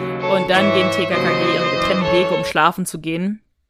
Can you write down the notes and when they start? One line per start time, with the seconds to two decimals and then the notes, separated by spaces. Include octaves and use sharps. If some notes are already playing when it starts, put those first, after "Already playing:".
Already playing: D#2 C#3 F#3
0.20 A4 C#5
0.50 G#2 E3 C#5 E5
1.11 D#2 C#3 F#3 C5 D#5
1.71 F#2 E3
2.02 A4 C#5